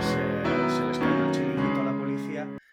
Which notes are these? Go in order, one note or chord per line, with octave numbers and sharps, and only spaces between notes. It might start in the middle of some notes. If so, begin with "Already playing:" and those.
Already playing: E2 B2 G#3 C#4 F#4
D#3 F#3 B3 E4
F#2 D#3 F#3 A#3 C#4
C#3 G#3 C#4